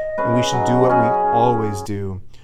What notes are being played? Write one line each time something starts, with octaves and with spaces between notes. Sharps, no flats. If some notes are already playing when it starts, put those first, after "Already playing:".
Already playing: D#5
C#4 G#4 B4
F#3
C#4 G#4